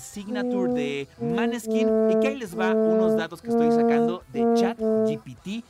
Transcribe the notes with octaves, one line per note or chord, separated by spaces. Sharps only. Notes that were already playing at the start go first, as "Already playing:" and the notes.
B3
A#3
A3
A3
A#3
A#3
A3